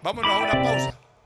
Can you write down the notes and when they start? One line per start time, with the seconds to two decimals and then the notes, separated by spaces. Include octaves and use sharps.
0.23 E4 B5 D6
0.41 D5 E5 G5
0.53 C3
0.74 A#5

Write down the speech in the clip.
vámonos a una pausa